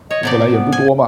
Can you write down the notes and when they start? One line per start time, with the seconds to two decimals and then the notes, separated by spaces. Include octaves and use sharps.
0.11 C#5 D#5
0.23 A2 C3 B3 D5
0.51 B3
0.72 G#5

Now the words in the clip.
本来也不多嘛。